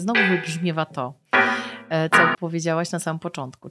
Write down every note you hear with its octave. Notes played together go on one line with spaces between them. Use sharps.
G4 G#4 B4 F#5 A5
A2 A#3 B3 G4 G#5
C3 E3 F3 G#3 B3 A#4